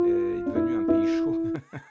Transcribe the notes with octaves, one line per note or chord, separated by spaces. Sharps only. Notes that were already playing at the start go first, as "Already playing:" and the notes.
Already playing: F4
D4
E4
E4